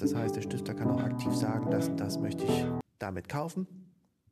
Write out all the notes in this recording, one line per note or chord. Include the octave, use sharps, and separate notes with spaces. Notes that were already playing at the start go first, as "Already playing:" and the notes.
G2 D3 A4
G4
G2 D3
C#2 B2
C#2 B2 D4
F#2 C#3 E3 B4
F#2 C#3 E3
G4
E2 B2 A4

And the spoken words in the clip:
Das heißt, der Stifter kann auch aktiv sagen, das und das möchte ich damit kaufen.